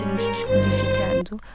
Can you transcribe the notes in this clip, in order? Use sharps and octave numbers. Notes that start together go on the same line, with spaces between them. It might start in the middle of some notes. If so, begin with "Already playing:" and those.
Already playing: G#2 G3 C#4
A#4
G1 G2 D#3 C5